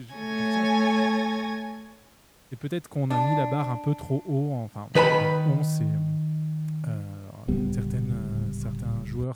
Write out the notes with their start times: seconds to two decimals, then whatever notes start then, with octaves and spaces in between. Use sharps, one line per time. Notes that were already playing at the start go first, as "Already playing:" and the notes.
0.14 A3 A4 C#5 G#5 G#6 A#6
3.10 D4
4.95 D#3 B4 G#5 B5
7.48 D1 C#2 G3 B3